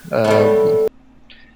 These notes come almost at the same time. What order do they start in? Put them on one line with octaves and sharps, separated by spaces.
B3 A3 G3